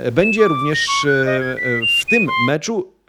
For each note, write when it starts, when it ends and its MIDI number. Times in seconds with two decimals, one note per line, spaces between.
0.22 0.38 100
0.39 0.70 86
0.74 0.85 94
0.88 1.05 85
1.07 1.25 90
1.26 1.39 75
1.41 1.53 92
1.57 1.80 95
1.82 2.00 101
2.08 2.26 99
2.27 2.46 84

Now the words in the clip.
Będzie również e, e, w tym meczu